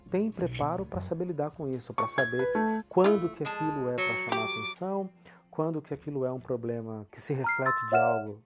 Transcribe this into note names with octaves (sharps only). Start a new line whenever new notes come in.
D#1
B1
B2
D2
F#2
C#6
G#6
B4
A3
A3 E4 F4
G#3 A5
F#3 C#7
G4 D6
A#5 F6 C7
C6 E6 A6
C#5 E5 F#5 F6 E7